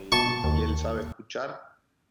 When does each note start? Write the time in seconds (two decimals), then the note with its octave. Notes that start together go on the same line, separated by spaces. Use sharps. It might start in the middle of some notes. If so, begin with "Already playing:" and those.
0.12 B2 A5 C#6
0.44 D#2